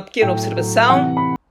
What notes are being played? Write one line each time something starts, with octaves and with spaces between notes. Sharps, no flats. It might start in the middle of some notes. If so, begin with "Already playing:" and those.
A2 F#3 G5
A2 F#3
C3 E3 F#5
B5